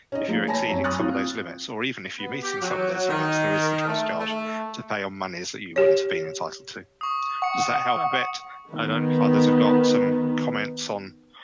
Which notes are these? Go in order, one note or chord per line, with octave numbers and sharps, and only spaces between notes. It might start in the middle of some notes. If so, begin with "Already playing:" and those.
C#4 D#4 D#5
F3 G#3 A#3 D#4
C#5 G#5 A5 B5 A#6
F#2 C4 C#5 A#5
B5 C#6 D#6 F6 F#6 A6
C4 F4
B3
G4
F#3
D#3
A3
A3
G4 C#5
C#6 D#6
F#5 C#6 C#7
D#3 B3